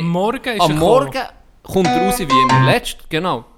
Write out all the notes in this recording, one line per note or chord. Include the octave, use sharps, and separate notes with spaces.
B3
C5
C3